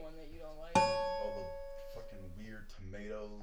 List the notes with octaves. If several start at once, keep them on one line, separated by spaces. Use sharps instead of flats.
C#5 A5